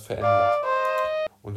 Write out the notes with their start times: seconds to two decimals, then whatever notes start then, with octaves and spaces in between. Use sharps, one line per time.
0.23 D5 F5
0.63 C5 D#5